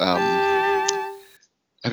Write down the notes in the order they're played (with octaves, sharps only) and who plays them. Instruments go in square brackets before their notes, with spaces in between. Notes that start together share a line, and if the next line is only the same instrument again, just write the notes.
[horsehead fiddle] G4 A5